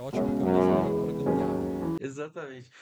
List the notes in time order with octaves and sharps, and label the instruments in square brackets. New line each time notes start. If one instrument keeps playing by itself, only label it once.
[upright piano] C#2 B2 G#3 C#4 F#4 [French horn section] F#2
[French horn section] F#2
[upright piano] E2 C#3 E3 G#3 B3
D#2 D#3 F#3 C#4 G#4
E3